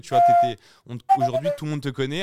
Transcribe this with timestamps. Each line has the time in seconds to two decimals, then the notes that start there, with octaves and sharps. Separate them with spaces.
0.12 F5
1.09 G5
1.20 F5
1.33 E5
1.44 D5